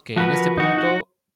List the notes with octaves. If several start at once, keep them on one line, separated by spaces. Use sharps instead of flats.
F3 F#4 A#4 B4
D#4 F#4
F#4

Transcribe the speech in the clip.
Que en este punto